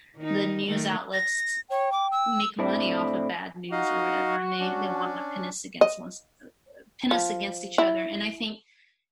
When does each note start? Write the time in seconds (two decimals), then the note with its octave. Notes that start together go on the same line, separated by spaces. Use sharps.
0.17 D#3 D#4
0.66 D#3 A3
1.13 A#6
1.70 C#5 G5
1.92 D6
2.12 E6
2.59 A2 C4 D4 E4
3.72 D#4 F#4 D#5 F5
4.60 C#4 D4
5.81 D#5
7.11 F3
7.78 E4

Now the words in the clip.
the news outlets make money off of bad news or whatever, and they they want to pin us against one, pin us against each other. And I think,